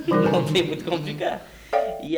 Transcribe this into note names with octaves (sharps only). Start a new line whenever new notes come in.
E3 G3 D#4 F#4 A#4
A4 B4 G#5 A#5
A4 C#5 D5 E5 F5 G5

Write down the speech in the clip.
não tem muito como ficar. E